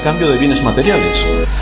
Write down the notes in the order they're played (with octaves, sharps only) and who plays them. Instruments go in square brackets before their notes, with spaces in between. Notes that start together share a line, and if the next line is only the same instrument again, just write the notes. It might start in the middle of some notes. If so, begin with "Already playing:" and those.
Already playing: [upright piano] D#3 A#3 D#4 F#4 B4 [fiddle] D#5
[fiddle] G#4
[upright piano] E3 G#3 B3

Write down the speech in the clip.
cambio de bienes materiales.